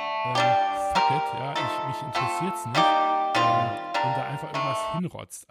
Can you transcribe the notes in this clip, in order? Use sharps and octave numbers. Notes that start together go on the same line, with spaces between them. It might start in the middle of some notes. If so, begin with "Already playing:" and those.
Already playing: D3 A3
G3 D4 G4
G3 C4 G4 A#4
F3 A3 D#4 A4
A3 C4 F4 A4
G3 A#3 D#4 G4
D#3 G3 C4 F4
G3 D4 G4 A#4
C3 D#3 A3